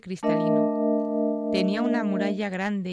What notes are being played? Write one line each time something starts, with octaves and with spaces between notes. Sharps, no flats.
A3 D4 A#4 D#5 E5